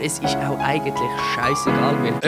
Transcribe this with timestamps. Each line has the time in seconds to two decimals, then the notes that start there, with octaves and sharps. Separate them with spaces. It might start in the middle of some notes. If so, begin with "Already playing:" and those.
Already playing: C#2 C#3 E3
0.24 C#2 C#3 G#3 C#4 E4 F#5
0.60 G#5
0.96 B5
1.19 C#6
1.43 D6
1.67 C#3 E3 G#3 B3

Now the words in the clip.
es ist auch eigentlich scheißegal, weil die,